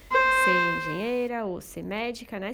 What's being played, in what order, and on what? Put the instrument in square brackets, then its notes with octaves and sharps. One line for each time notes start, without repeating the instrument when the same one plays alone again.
[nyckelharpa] C5